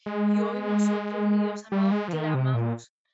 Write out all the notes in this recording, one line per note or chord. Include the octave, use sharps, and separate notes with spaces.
G#3
G3
G#3
F3
D#3
C3
A#2